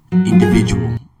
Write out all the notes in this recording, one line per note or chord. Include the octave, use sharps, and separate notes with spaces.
F#3
F#3 F4
G#4
A#2 A#3
A#2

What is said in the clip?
individual,